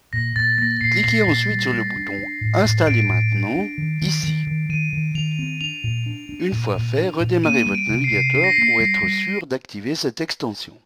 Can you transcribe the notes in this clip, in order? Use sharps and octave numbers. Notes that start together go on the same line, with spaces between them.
A#2 A#6
A#2 A6
A#3 A#6
A#2 C7
A#2
A#2
G3
G3
D4
D4
A2
A2
A2 D7
A2
D4
D4
D#3
D#3
D#3
D#3
D#3 D#7
D#3
D#3 F7
C4
D4 F7
A#2
D4
D4
A#2
A#2
D4
A#2
A#3 D#7
G3
D7
C3
C7
C3
D4 C7
A#6
C7
A#3
G3
G3